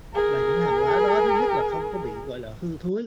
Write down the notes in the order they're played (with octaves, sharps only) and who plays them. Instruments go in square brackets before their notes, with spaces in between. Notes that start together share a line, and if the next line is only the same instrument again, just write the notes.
[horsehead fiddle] G#4 A#4